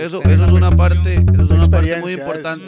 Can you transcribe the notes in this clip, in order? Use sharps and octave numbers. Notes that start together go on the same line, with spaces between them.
F#2
F2
E2
F2
F#2
F2
F2
E2